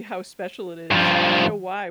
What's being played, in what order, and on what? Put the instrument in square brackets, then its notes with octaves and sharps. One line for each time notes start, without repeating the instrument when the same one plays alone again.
[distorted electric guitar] G2 F3